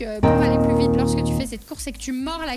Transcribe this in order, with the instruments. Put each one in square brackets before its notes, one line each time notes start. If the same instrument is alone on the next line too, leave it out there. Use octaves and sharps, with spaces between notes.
[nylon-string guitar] D#2 A#2 D#3 C4 G5